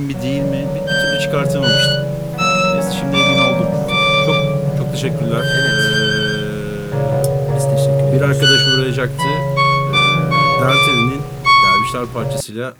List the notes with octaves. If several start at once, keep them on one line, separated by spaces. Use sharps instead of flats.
F#3 A#3
E3 G3
D3 F#3
F#3 A#3 G6
C#3 E3
E3 G3 F#6
B3
F#3 A#3 E6
C#4
B3
A#3 C#4
G3 B3 D6
F#3 A#3
E3 G3
B2 D3
D3 F#3 D6
C#3 E3
B2 D3
C#3 E3
G6
A#2 C#3
B2
B2
A#2 C#3
F#6
C#3 E3 B5
C#6
B3 D4 D6
C#3 E3
A#2 C#3 C#6
B2
B2 D6
C#6
A#2 C#3